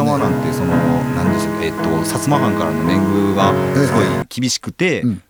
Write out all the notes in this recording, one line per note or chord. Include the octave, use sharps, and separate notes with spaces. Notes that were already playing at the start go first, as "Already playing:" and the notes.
E1 E2 C#3 G#3
E1 E2 C#3 G#3
G#2 E3 G#3
G#2 E3 G#3
G#2 E3 G#3
G#2 E3 G#3
G#1 F#2 C#3 F#3
G#1 F#2 C#3 F#3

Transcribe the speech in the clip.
沖縄なんてその何ですかえっと薩摩藩からの年貢がすごい厳しくて、ええうん。